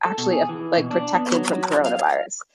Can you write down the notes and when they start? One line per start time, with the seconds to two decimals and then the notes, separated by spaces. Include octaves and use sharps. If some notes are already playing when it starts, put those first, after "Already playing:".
0.05 A4
0.18 B2
0.33 G#4
0.49 E3
0.77 B2
0.91 D4
1.14 B3
1.35 F#3
1.48 F#3
1.86 F5